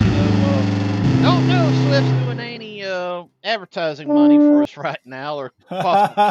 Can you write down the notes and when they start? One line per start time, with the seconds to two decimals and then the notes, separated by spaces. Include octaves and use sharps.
0.01 G#2 F#3
1.04 C3 E3
4.08 D4